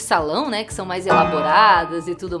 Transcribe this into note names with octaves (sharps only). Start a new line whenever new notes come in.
F2 F#4 D#5 A5 D#6 F#6